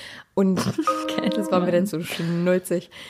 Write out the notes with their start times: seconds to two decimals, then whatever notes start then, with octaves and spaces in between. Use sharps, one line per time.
0.87 D#4 C5 D#6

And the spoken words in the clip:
Und okay, das war mir dann so schnulzig.